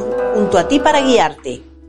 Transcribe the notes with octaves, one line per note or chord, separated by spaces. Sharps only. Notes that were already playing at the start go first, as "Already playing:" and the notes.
Already playing: B2 A3
C4
G3 B3
D4
A3 C4